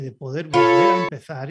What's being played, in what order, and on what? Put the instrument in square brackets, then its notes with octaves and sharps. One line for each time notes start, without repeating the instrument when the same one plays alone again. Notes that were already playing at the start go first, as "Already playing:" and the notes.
[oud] F4 [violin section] A4 C#5 [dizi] B5